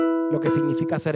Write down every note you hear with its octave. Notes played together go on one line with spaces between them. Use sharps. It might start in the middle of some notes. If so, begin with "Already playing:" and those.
Already playing: E4 B4
E4 B4